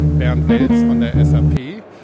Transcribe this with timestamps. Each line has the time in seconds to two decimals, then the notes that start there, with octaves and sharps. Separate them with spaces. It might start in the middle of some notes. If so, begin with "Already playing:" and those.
Already playing: D#2 D3
0.49 A#3
0.60 C4
0.70 A#3
1.14 D#2 D3